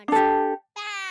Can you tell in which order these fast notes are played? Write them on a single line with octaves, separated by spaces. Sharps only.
D4 A4 G4